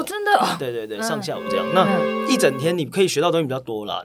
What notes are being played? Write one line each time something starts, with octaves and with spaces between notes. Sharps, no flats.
A3 G4 C5 C#5